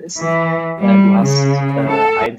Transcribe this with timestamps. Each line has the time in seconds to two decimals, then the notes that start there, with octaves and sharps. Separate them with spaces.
0.20 E3
0.78 G3
1.20 C#3
1.89 A4